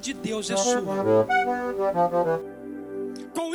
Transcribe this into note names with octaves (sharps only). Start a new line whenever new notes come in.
G3
B3
G3
A2
F#5
B3
G3
F3
F3
E3